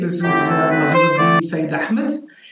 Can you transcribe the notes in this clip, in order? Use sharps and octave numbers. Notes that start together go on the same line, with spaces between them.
F#2 D3 A3 C4 G4
A4
B4
C5
D3 A3 C4 D5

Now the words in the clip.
This is uh, Mazharuddin Syed Ahmed,